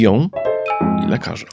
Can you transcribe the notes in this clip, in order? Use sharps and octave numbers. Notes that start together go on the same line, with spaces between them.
C#5 E5
A4 C5 D#5
G#5 E6 D#7
F2 G#2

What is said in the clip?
ją, i lekarza.